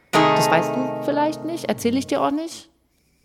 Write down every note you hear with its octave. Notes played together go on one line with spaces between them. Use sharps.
C3 D#3 A3 D#4 G#4